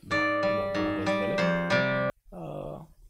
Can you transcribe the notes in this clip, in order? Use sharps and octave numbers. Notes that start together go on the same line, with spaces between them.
G#2 D5
G3
G#2
G3
F2 C5
C3 G3